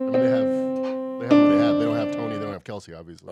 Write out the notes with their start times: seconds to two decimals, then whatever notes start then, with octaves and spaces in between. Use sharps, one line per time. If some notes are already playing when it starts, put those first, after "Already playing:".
Already playing: C4
0.14 C4
1.31 D4